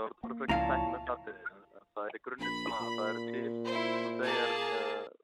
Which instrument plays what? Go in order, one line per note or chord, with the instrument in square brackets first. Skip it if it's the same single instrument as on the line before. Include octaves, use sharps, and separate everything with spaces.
[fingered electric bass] A#3
[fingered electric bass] C#2 F3 [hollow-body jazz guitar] A#2 E4 F5 [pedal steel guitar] C#5 A5 A#5
[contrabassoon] A#1 [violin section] B5
[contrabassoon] A#2
[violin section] E4 C5
A#3 G#4 A5